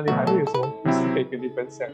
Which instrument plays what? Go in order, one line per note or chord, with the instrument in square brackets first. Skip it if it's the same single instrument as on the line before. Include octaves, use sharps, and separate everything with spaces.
[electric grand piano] B2 F#3 A3 [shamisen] F#4
[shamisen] A4
A4
B4
A4
[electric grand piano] C3 F#3 C4 E4